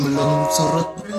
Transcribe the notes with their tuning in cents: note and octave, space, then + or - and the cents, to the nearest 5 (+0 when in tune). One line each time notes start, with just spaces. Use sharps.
D#4 +30 F#4 +20 C#5 -25